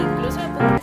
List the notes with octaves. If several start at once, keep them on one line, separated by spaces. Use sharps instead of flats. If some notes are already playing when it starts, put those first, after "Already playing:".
Already playing: D2 D3 F3 F4 G#4
C3 G3 A#3